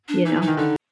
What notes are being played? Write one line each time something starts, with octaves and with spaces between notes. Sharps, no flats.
D4
E3 D#4
E3
D#4
D#3
D3 D#4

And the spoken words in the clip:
You know.